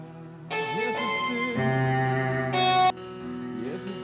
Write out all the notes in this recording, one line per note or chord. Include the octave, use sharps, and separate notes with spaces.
A4
C6
C3
F#4